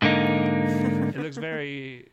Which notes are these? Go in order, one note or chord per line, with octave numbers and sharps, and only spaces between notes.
G#2 D3 A#3 D#4